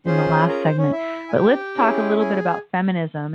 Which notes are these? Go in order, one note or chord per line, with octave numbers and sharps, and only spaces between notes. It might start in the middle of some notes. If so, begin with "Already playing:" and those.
C#4 F4 G#4 C5 C6
A#4 A#5
C5
C#4 C#5
E4 E5
G#5
G4 G5
C#4 E4 G#4
G#4 G#5